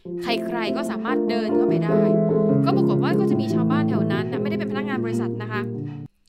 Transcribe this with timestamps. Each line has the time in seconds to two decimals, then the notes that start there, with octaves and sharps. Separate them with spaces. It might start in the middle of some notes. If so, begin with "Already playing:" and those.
0.05 F3
0.26 A3 C4 E4
0.46 F3
0.67 A3 C4 E4
0.86 A3
1.07 D4 F4 A#4
1.27 A3
1.48 D4 F4 A#4
1.68 E3
1.89 G#3 C4 E4 A4
2.08 E3
2.29 G#3 C4 E4 A4
2.49 C#3
2.69 F3 G#3
2.90 C#3
3.11 F3 G#3
3.31 A2
3.50 E3 A3
3.71 A2
3.91 E3 A3
4.12 B2
4.31 G#3 C4
4.52 B2
4.73 G#3 C4
4.93 A#2
5.13 G3 A#3
5.33 A#2
5.53 G3 A#3
5.74 D3